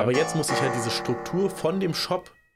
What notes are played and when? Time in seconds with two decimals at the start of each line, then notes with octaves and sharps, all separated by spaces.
0.14 A1 D5 C#6
0.48 F#2 A2 D3 F4 A#4 D5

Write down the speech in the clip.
Aber jetzt muss ich halt diese Struktur von dem Shop